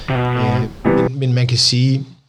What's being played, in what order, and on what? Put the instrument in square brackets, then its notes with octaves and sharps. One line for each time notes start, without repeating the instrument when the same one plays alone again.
[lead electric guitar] C3
B2
[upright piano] C3 E3 G3 B3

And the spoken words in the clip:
Ja. Øh, men, men man kan sige,